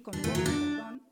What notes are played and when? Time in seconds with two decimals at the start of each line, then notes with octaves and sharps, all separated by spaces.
0.13 D4
0.24 A3
0.35 F#3
0.46 D4